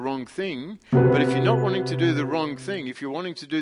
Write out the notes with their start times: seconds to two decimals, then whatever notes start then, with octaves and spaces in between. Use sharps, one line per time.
0.92 C3 F#4 B4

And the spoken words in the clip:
wrong thing. But if you're not wanting to do the wrong thing, if you're wanting to do